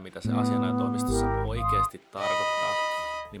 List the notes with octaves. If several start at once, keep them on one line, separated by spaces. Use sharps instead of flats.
A2 B3
G#1 E4 G4 A#4
F5 C6 D#6
D#5 B5